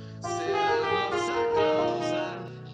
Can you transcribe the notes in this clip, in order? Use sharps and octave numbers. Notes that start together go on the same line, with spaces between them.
F4 G4
G4
G#4
A#4
G4 A#4
G#4
F4 G#4
A#4
A#4
D#4 G#4
F4
D#4